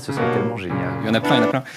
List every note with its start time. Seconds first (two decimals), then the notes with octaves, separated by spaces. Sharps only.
0.09 C#3
0.17 G2 B2 F#3 A#3
0.70 A#2 C#3
1.23 E3 B3 D4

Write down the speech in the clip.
ce serait tellement génial? Il y en a plein, il y en a plein.